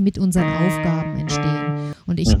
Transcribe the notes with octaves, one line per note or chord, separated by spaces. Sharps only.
D#3
D3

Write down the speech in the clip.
mit unseren Aufgaben entstehen. Und ich mhm.